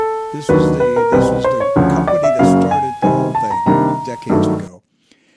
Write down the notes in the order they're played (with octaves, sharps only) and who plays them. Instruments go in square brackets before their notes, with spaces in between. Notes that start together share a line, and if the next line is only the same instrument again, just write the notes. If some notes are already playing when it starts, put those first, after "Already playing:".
Already playing: [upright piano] A4
D#2 D#3 F#3 A#3 D4 B4
B4
A#4
C2 B2 G3 C4 B4
C5
C#5
D2 C#3 F3
D5
E5
F#2 C#3 F#3 A#3 C#4 F5
G#5
C3 D#3 G3 C4 G#5
A5
A#5
C3 D#3 G3 A#3 D4 A#5
G2 D#3 F#3 A3